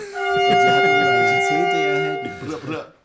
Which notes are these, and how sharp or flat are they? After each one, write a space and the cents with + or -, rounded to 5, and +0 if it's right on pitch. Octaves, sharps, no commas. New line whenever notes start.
G4 +0 F5 +35